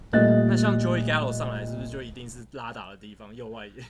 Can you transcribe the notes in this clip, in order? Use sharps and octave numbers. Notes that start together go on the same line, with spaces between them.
A#2 G3 A3 D#5 F#6 A6